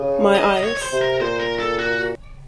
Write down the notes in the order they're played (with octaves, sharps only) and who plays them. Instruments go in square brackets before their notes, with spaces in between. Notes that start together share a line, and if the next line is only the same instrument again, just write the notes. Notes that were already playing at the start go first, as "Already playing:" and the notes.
Already playing: [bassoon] C#3
[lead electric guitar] D#5
C#5
C#5
C5
[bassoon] C3
[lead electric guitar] A#4
[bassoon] A#2 [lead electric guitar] C5
[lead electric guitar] A#4
A4
F#4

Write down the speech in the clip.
my eyes,